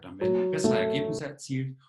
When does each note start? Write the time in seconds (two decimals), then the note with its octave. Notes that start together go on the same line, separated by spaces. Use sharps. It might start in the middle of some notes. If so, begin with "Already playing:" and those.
0.21 F#3
0.64 A3